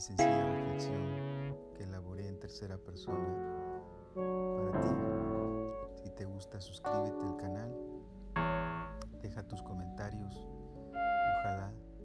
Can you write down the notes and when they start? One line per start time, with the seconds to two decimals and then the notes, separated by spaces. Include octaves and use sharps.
0.19 C#3 B3 E4 G#4 F5 G5
3.07 F2 F#4
4.16 F#3 C#5
4.73 G1 F2 A2 C4
6.85 D4 F#4
8.36 E2 C#5
10.96 F5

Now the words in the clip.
sencilla reflexión que elaboré en tercera persona para ti si te gusta, suscríbete al canal, deja tus comentarios y ojalá,